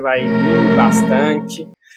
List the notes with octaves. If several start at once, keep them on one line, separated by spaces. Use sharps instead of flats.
C3 F3 G#3 A3 C#4 A#4